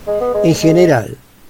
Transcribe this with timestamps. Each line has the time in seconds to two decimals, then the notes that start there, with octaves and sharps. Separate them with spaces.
0.07 G#3
0.20 B3
0.34 G#3
0.62 G#3
0.77 G#3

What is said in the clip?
En general,